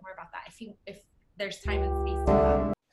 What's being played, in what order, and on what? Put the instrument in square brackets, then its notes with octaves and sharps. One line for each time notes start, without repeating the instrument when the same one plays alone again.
[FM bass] C#2 [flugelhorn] G4
[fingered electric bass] C2 G3 G#3 [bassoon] D3 [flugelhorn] E5